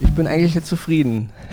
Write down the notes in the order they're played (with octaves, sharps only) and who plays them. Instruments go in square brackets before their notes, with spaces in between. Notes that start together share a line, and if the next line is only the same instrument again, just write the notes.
[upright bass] D3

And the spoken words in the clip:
Ich bin eigentlich jetzt zufrieden.